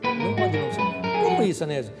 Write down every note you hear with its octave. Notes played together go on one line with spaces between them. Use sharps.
A#3 B4
G#2 A#4
G#2 F#4
G#3 A#4
F#2
B4
F#2
F#2 A#4
G#4
F3 F#4